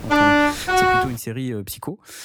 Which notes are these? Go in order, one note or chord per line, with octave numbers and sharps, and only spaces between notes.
D4
F#4